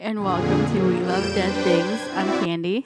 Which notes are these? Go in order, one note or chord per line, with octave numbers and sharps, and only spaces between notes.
F2 A#2 D3 G#4
F#3 A#3
F2 G3 G6 D7 E7
D4 B4 C5 G5
G#6
C4 E4 F#4 D5 E5